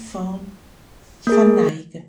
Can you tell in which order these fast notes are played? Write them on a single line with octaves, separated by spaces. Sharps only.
A#3 A#4 G#4